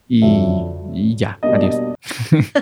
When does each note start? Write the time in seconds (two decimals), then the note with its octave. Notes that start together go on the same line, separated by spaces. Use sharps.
0.22 F2 D3 F#3 E5
1.43 B2 G3 A#3 D4 D#5
1.52 D5
1.63 D#5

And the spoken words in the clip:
Y, y ya, adiós.